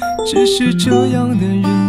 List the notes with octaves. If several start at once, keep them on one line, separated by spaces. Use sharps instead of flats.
F5
A4
G4
F3
F#4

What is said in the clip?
只是这样的日